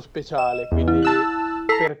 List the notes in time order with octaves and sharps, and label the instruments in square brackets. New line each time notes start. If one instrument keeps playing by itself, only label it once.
[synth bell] D#5 [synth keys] E7
[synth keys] E2
[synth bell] E4
[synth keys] A5 E6 F#6
[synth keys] A4 A#5 [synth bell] E6 B6 C7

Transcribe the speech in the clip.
speciale, quindi per